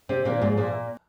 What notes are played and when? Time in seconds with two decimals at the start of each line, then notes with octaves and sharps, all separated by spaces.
0.09 C3 C4
0.25 A#2 A#3
0.42 G#2 G#3
0.57 A#2 A#3